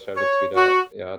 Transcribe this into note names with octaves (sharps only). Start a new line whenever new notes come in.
C#5
F#4